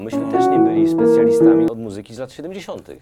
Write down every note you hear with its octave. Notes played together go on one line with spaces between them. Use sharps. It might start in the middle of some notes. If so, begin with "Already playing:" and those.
C#4
F#4
E3
E3
A#3
A#3
E3